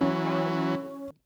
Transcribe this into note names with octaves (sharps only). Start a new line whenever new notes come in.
E3 F#3 C#4